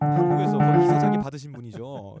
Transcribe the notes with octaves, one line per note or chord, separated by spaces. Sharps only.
D3
F3
D3
G#3
D3
F3
D3
G#3